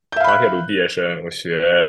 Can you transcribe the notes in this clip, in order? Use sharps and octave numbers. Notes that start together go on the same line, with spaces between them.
E5 F5 B5 F#6 G6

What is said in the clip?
滑铁卢毕业生，我学